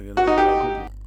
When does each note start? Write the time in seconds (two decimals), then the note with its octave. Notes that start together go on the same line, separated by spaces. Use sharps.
0.17 F#4
0.27 D#4
0.38 G4